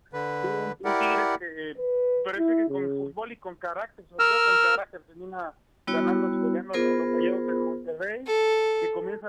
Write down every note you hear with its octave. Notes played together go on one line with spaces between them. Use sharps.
D3 B4
E4 G4 A#4 D5 F#5
B4
E4
C#3
A#4 E6 F6
G3 B3 E4 F#4 C#5
B3 F4 G#4 A#4 C5 B5
A4